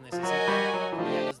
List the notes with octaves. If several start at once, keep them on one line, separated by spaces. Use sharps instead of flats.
F3
F#3 F#4 A#4 D#5 G#5
G3
F#3
E3
F3 A3 D4 G4 C5 D#5